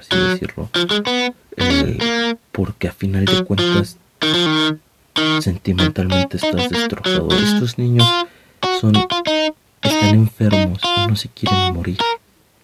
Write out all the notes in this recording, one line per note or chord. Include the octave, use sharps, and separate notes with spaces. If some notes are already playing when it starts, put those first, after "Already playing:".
F#3
F3
G#3
B3
B3
C#4
A#3
F#3
F3
D#3
F3
D#3
D#3
D#3
C#4
D#4
B3
A#3
F#3
F#3
G#3
F4
F#4
F#4
F4
D#4
C#4
D#4
D#4
F4
F#4
A#4